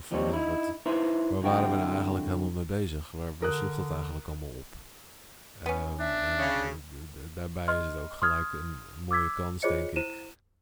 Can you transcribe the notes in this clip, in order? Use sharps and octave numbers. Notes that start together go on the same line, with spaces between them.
D#2 F3 G3 C4 D#4 C#5
D#4 E4
D#4 E4 B4 C5 E5 A#5
C2 F#2 D3 F#4 E5 G5
D3 A#4 D#6 F#6
B3 C#4
D4 E5
C#3
D#5 C6 F6
C6 D#6 F6 G#6
D6 E6 G#6 B6
F4 G#4 C5 C#5 D#5 C#7
E4 C5 D#7 E7